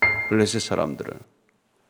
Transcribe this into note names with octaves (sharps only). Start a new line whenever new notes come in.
C7